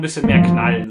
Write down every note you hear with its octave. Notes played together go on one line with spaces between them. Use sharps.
A#3
G2
F3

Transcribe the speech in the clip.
bisschen mehr knallen,